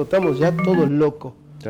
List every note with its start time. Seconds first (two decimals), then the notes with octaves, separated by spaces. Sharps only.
0.23 F#4
0.42 E3
0.59 F#3
0.74 C4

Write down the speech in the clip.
Estamos ya todos locos.